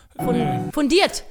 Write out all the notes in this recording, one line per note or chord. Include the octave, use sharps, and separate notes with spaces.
E2 D3 F#3 F#5
F#5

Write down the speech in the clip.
Fun, Nee. Fundiert.